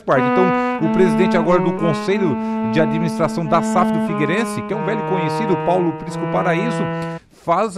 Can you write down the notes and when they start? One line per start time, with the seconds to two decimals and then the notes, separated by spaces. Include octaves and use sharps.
0.15 B3
0.81 A3
1.47 F#3
1.80 G#3
2.12 A3
3.44 A3
4.10 G#3
4.75 D#3
6.08 E3